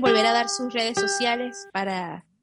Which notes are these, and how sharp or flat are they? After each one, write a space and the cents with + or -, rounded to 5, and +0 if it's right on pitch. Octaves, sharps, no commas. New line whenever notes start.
G4 +30
G4 +20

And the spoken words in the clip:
volver a dar sus redes sociales para